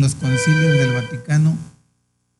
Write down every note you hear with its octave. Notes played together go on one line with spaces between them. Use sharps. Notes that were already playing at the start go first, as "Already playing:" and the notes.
B4 G6 D7